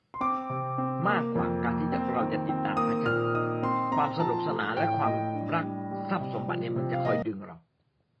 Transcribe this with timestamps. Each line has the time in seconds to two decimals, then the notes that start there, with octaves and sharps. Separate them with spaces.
0.14 C6
0.21 C4 D6
0.50 C3
0.78 C4
1.06 A#3
1.35 F2
1.63 A#3
1.92 C4
2.20 D#3
2.49 C4
2.77 A#3 D#6
3.06 A#2 F6
3.34 D#4 D#6
3.63 C4 C6
3.92 C4 A#5
4.20 F3 A5
4.48 A3
4.77 A2 G5
5.05 A2 D#5
5.34 D4
5.62 G3
5.91 G3
6.20 C3
6.48 F3
6.76 C3
6.93 F5
7.05 A#3 D#5